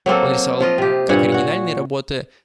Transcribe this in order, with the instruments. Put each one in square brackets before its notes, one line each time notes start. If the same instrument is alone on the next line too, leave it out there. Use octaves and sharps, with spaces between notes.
[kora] F#3 A#3 C4 A4
F3 F4 D#5
C3 G4
G2 A#2 C#5 F#5
F#4 F#5